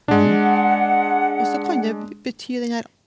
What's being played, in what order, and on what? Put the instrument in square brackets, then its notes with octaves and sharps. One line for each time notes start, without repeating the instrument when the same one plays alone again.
[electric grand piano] G#3 D4 [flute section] F#5